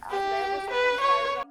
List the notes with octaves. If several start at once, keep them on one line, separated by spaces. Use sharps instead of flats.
G4
B4
C#5